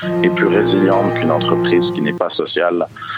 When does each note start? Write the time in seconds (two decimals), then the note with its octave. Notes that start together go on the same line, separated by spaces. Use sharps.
0.02 F3 D#5
0.25 F3
0.46 A#2
0.69 A#2
0.92 A#2 D#5 G5
1.14 A#2
1.36 F3
1.59 F3
1.81 F3